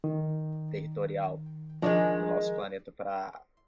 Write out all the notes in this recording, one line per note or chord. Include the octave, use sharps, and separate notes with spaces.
D#3
D#3 F3 F#3 G#3 D4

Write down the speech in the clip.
territorial do nosso planeta para